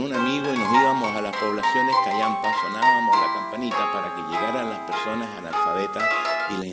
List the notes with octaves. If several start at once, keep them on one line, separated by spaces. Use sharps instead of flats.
C#4 G4 C5
G#5
C#6
C6
C#4 G4 A#5
C#6
C4 G4 C6
A#5
C4 G4 C6
C6
C#6
A#5
A#3 E4 G4 C6
A#5
A#3 E4 G4 C6
C4 E4 G#4 C#5
C4 E4 G#4
A#3 F4 G#4
A#3 F4 G#4
E5
A#3 F4 G#4 C#5
E5
F5